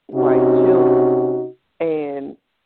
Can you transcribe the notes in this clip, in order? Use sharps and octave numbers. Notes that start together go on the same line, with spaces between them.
C3 C#4 D#4 F#4